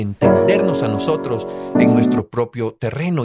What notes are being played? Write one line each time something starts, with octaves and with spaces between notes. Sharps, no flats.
C#3 F#3 A#3 C#4 E4 D5
B2 F#3 A3 D4